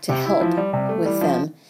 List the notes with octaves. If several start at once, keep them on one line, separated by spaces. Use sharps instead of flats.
C3 G4
E4
E3 F3
G3
C3 G3
A3
E3 G3
F3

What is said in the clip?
to help with them,